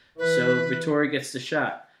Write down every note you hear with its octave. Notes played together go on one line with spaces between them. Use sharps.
E3 B4